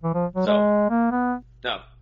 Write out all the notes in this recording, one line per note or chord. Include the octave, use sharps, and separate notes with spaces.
E3
F3
F#3
G#3
A#3
B3